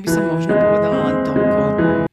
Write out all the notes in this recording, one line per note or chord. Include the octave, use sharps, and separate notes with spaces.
E3
G#3
C4
G#3
E3